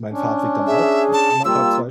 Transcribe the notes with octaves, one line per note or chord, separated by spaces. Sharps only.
C#4 D4
G#4 E5
A5
G3 A#3 F4 E6